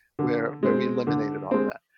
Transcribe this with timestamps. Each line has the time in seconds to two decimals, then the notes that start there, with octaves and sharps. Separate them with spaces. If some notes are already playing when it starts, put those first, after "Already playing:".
0.19 D3
0.63 G#3 C4
1.07 D3
1.51 G#3 C4